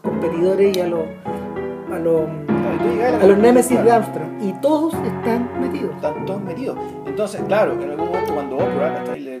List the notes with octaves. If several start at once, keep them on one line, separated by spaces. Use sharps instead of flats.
F#2 D#3 F#3 A3 C#4 B4
C5
B4
D5
D#5
C#5
E2 B2 G3 B3 G#4
G4
E4
E4
F#2 D#3 G3 A#3 C#4 F4
E4
F4
D#4
E4
F4
E4
C3 F3 A#3 C#4 E4
F#2 C#3 F#3 F#4
G4
F4
A#4
C3 D#3 F#3 A#3 A4
B4
G#4
G4
C#3 E3 G3 F#4
F4
G#4
A4
G#4
B2 F#3 B3 F#4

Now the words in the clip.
competidores y a los a los, Claro, a a los Nemesis claro. de Armstrong y todos están metidos. están todos metidos. Entonces, claro, en algún momento cuando Oprah, ¿cachai?